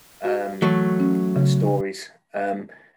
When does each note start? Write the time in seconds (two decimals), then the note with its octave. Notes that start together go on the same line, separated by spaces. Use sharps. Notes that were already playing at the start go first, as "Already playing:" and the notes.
0.25 F#4
0.62 E3 F#3 A3
1.00 C#4
1.36 C#3